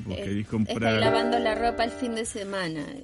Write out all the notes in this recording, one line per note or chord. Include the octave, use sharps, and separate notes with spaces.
D4 G4 A#4 E5